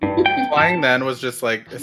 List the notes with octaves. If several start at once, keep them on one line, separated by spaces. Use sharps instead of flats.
G2
G5
A5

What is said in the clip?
Mm-hmm. Flying then was just like mm-hmm.